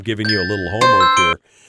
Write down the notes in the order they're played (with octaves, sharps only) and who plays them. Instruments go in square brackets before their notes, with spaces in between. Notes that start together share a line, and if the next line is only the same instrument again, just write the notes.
[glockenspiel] G6 A6
[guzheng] C5
[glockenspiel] E6 G6
C6 D7 G7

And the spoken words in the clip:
giving you a little homework here.